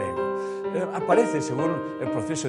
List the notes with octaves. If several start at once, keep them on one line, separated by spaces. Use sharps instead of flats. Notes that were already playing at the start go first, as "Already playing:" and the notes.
Already playing: G3 C4 C5
G3 C5
G3
A4
D#4 A#4
D#4 C5
D#4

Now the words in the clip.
ego. Eh, aparece, según el proceso